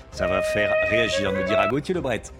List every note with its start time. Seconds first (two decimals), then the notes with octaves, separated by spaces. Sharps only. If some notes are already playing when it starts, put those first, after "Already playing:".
0.18 D#5
1.12 C#5
1.24 B4
1.35 C#5
1.48 E5